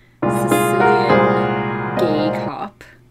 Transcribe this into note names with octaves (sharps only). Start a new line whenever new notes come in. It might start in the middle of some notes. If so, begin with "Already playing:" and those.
C2 A#2 G#3 F4
F4 G#4
F#4 A#4
C2 A#2 G#3 G#4 C5
C2 A#2 G#3 C5 D#5
C5 D#5